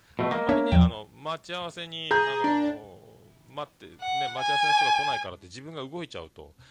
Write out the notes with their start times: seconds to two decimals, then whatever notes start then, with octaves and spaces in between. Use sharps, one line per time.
0.19 B2 A3
0.32 A#3 D#5
0.49 B3 D4 C#5 E5
0.72 E2 F3 G5
2.11 G#4 A#5 G6
2.44 D4
4.00 F#5
4.39 G#5